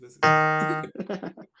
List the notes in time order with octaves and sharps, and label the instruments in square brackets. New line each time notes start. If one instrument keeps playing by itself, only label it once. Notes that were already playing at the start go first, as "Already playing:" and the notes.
[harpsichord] D#3